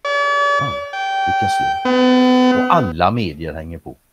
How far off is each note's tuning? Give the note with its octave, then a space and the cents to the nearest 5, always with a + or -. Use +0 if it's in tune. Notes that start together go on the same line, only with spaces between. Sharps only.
D5 -45
G5 -15
B3 +40